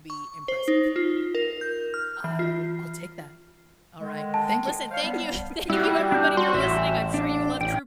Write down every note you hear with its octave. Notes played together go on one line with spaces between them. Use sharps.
C#6
C5
D#4
F4
A#4
G6
F6
E3
F4
D3 D#3 G#3
A5
C5 C#5 F5
G3 B3
G3 E4 F#4
D4 A5 G6
F#4 C6
A1 E5
D4
A1 G5